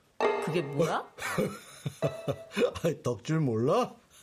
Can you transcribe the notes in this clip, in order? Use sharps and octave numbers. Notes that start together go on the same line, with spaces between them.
G#4 A#4 A5
E5